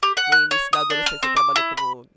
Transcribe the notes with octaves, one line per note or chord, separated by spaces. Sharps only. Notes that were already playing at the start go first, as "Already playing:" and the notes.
G4
F#5
F#6
C#5
D#6
D4
F6
C4
D6
E4
B5